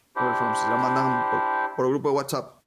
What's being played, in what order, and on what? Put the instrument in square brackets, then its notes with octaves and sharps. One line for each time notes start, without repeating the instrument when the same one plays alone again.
[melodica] D4 E4 G4 C5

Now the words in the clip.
Google Forms, la mandan por, por grupo de WhatsApp.